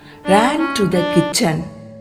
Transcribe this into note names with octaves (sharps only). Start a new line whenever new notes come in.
D4
C#4
D4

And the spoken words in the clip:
ran to the kitchen.